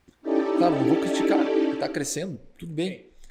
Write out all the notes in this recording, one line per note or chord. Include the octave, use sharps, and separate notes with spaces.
C#4 D#4 E4 G4 A4 D5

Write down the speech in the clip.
Claro, não vou criticar que está crescendo, tudo bem.